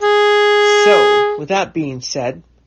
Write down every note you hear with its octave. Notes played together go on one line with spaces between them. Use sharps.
G#4